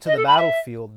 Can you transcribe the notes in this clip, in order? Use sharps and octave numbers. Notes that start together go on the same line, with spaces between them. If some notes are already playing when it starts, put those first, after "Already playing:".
D#5
A4
B5
E5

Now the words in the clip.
to the battlefield,